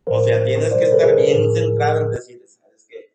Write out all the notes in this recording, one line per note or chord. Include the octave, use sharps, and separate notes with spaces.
A2 F3 A#4 C5
B2 G3 C5 D5
A#4 C5
A4 B4
G#4 A#4
A2 F3